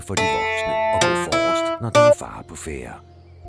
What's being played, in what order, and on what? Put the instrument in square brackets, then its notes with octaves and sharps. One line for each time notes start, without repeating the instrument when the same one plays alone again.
[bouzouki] A3
F3
E4
D4